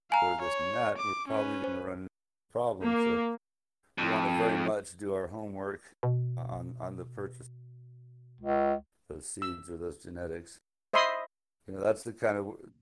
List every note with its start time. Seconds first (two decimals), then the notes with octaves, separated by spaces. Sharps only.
0.12 F5 G#5 A#5
0.41 C#5
0.98 D6
1.28 C#4 B4
1.64 C5
2.83 A#3
3.98 F2
6.03 B2
8.41 C#2
9.42 E6
10.93 C5 D#5 E5 B5 C6 D#6